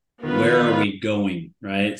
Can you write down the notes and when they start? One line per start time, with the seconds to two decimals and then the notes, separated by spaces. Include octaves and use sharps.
0.23 D#3 B3 F4 B4
0.34 F3
0.41 D#3
0.59 D#3